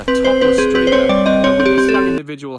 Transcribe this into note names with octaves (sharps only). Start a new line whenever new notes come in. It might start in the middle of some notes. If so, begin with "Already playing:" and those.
C4 B4
C4 C5
C4 B4
C4 G#4
C4 B4
C5
C4 C#5
G3 D5
C4 D#5
C4 C#5
C4
G4
C4
A4
C4